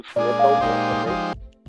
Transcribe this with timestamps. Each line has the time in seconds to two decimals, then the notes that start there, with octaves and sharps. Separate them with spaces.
0.16 A#2 G#3 D4 G#4 D5
0.39 F5
0.61 A#2 G#3 D#4 G4 C5
1.05 F3 G#3 D#4 G4 C5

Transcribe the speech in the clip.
o filme é tão bom, tá vendo?